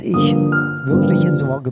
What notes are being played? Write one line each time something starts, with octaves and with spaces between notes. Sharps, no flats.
G2 D3 F3 A#3 D#6
F6
G2 D3 F3 A#3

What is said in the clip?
ich wirklich in Sorge